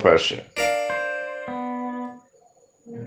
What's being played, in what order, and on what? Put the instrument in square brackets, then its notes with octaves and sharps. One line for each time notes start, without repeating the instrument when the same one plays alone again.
[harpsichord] D4 A#4 F5
[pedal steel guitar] C5
B3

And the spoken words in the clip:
para Hashem.